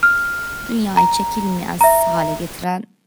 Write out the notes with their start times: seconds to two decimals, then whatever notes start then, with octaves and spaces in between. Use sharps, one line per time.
0.03 F6
0.97 A#5
1.81 E5 A#5